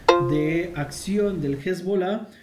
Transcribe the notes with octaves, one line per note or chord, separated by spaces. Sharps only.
F3 F4 C5